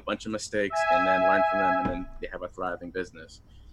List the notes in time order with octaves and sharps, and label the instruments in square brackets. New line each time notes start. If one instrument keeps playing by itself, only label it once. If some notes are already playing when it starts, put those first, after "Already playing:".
[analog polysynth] E5 G#5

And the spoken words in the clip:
bunch of mistakes and then learn from them and then they have a thriving business.